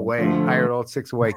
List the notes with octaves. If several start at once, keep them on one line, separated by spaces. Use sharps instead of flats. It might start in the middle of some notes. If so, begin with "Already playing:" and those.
D3 F3 A3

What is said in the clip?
away, hired all six away.